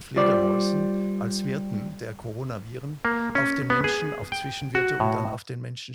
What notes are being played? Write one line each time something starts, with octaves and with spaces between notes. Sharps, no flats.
G3 F4 C5 D5
A#3
C#4
B3
G#4
G5
F#4
A2